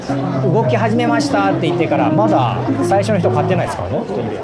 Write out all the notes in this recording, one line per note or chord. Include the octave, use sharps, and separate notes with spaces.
C3 C#4
F3
C3
D#3
A#2
F3
B2 D#4
D4
A2 C#4
D4
F3
C3 E4
E3 F4
A2 E4
D#4
F3 D4
B2 D#4
E4
D#4
B2
A2 E4
E3 F4
A2
E3
A2 F#4
E3
B2